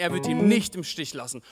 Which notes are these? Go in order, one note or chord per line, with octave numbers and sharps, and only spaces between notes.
C#3
B3
G#3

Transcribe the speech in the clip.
Er wird ihn nicht im Stich lassen.